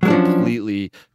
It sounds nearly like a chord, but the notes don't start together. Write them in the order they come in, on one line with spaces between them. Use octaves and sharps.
F#3 G#3 D4 F3 C#4